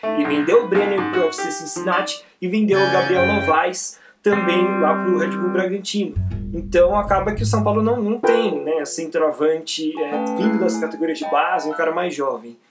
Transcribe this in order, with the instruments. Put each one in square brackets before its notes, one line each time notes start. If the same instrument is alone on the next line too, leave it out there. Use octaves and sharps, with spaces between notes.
[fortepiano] A3
B1
B4
C2
G#2
F#4
G4
F3
D5
[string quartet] C#3 C#4 D5 G#5 G6 A6
F#2 C#3 G5
[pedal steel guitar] G3 C4
[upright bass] F#2
D1 G1
F#1 C2
G#2
[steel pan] F4 A4 B4 G5
[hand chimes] G#5 C#6
A3 C#4 B4 F5 G5 A5
A3 A#3 E4 G#4 F#6 C7
G#5
D#5 G5 A5 B5
F5 E6 F#6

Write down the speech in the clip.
Ele vendeu o Brenner para o FC Cincinnati e vendeu o Gabriel Novaes também lá para o Red Bull Bragantino. Então acaba que o São Paulo não, não tem né, centroavante é, vindo das categorias de base, um cara mais jovem.